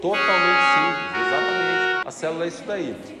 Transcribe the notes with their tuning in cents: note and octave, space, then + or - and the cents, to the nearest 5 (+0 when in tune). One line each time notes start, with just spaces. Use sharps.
C#4 +0 G#4 +0 F#5 +0
F#4 +0 A#4 +0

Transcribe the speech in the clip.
Totalmente simples, exatamente. A célula é isso daí.